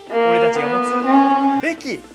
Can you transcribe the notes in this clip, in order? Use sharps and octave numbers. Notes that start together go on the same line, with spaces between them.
A#3
B3
C#4